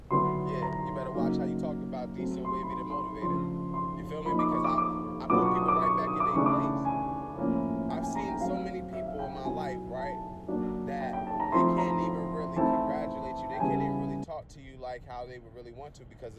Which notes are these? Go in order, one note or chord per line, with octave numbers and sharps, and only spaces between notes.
D3 F#3 B3 E4 C6
A#5
C#3 F#3 A#3 D#4
F#3 A3 C4
C6
B5
C6
C6
B5
C#3 F3 A3 D4 C6
C6
F3 A#3 D#4 B5
D6
C#6
D6
D6
B2 F#3 B3 D4 F4 D6
C#6
D#6
D6
C#6
D#6
D6
C#3 E3 A3 D4 C#6
D6
G#5
A2 F3 A#3 C#4 E4
G5
G#5
A#5
G5
F#3 A3 C4 F5
E5
F5
G5
G5
B2 F#3 B3 E4 G#5
A5
F#3 A#3 D4
G5
G5
A5
A#5
F3 A3 C4 E4 C6
A#5
E3 A3 C4 E4 A5
G5
C#3 E3 G3 B3 G#5